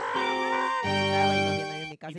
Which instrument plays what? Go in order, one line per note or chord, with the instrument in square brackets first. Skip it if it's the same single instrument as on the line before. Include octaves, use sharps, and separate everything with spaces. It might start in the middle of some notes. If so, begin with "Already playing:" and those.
[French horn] C4 [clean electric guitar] F#4 G#4 C5 [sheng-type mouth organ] A#5 [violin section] D6
[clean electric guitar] G2 D3 [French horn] G3 [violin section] G5 C#6 G6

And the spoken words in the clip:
¡ah! gritaba y no había nadie en mi casa.